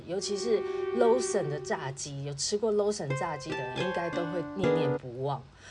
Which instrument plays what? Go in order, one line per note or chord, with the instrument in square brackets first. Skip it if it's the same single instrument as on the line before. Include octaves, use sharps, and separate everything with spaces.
[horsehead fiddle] F#4 G4
[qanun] C5
G4 A5
C5 C#5 G#5 A5
D4 F#5
B3 D4 G#4 A#4